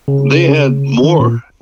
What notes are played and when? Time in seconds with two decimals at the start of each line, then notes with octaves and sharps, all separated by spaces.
0.08 C#3
1.04 D#3
1.20 A#2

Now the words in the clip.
they had more